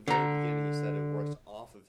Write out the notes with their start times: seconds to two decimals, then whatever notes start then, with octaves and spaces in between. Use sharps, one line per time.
0.08 D3 A#5